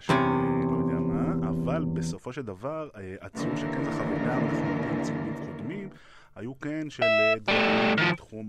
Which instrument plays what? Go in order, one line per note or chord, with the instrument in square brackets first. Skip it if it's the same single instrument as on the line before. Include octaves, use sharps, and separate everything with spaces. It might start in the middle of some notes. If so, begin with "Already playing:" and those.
[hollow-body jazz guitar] E2 C3 C#4
[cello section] D#2 D3 E3 A#4
[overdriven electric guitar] E5
G3 A3
D#3 F3